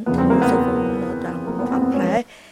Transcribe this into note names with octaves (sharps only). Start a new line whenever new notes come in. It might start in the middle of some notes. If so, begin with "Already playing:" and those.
E2 C#3 F3 A#3 B3
C4
A#3
B3
A#3
A#3
B3
C4
B3
F3 G#3 C#4